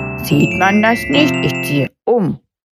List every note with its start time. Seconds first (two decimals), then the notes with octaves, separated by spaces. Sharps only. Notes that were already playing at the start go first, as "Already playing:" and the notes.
Already playing: D2 C3 G3 E7
0.30 B1 A2 F3 F7
0.40 E7
0.51 D7
0.62 C7
0.86 B6
1.13 C3 F3 C4 E7
1.34 F7
1.55 E7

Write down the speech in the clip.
Sieht man das nicht? Ich ziehe um,